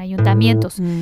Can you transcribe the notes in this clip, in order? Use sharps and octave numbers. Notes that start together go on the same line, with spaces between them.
A2